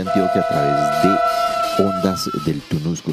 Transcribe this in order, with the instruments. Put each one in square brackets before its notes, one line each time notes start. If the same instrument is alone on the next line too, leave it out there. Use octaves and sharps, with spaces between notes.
[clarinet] B4 [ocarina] E5 [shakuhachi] F5 [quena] E6